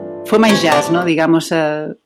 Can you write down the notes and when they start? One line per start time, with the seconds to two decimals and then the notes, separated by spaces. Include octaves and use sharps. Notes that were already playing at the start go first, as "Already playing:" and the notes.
Already playing: G2 E3 A3 D4 F4
0.49 A2 E3 G3 C4 C#4 E4
0.72 D4